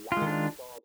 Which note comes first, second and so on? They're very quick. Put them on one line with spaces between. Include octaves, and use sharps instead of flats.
F4 G#3 D#3 D4